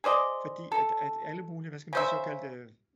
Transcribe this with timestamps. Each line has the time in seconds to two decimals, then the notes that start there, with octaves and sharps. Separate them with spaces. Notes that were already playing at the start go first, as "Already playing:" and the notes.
0.04 G#4 C5 D5 D#5
0.72 A4
1.93 C#3 C5 E5